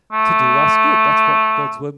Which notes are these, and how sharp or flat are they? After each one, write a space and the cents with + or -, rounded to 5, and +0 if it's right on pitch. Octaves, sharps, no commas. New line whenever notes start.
A3 -5